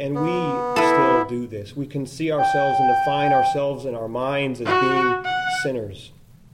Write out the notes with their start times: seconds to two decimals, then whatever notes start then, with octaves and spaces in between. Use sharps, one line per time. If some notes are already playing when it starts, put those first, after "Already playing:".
0.15 B3
0.76 E4 A4 B4
2.38 G5
4.66 F#4
5.25 F#5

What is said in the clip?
and we still do this. We can see ourselves and define ourselves in our minds as being sinners.